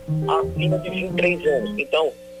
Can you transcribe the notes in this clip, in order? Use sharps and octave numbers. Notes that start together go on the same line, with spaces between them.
D#3
G4
E2
D#3
E5
F#3
F3
A6
G#3